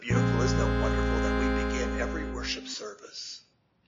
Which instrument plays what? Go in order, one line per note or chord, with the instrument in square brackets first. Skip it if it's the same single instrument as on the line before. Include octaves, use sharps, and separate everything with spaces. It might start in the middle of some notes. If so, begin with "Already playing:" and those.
[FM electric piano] A#1 [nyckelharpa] G#3 C4